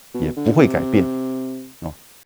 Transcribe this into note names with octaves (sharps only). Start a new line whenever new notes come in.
B2
D3
C3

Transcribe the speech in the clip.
也不会改变。哦，